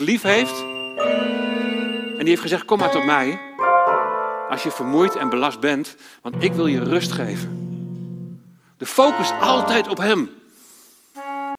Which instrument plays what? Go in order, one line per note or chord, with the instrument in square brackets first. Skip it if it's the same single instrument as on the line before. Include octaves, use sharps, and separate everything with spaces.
[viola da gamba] C3 [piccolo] F7
[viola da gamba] A3 B3 [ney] A#4 [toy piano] D5 D#5 D#6 [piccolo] F7
[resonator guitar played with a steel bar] C#4
[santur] C5 D5 F5
A3 B4 D5
A4
[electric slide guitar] C3 F3 F#3 A#3 B4
[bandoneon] A2 F4 A4 E5 A#5 F#6
F#2 G3 G#3 A#3 D4
[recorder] C#4